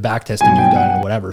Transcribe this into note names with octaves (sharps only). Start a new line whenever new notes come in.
B1 A#2 F#3 B3 G#5
G5
F#5